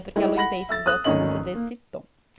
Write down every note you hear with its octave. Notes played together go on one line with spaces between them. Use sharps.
G3 G#3 D#4 E4 G4
F#5 B5 A#6 F#7
E5 E6 A6
D#6 F#6
G#1 D2 D#3 C#4 D#5 F#7
A#3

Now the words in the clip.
Porque a lua em peixes gosta muito desse tom.